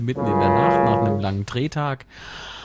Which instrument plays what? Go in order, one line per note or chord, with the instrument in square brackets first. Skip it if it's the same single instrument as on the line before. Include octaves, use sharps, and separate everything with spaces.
[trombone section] C#2 F#2 C#3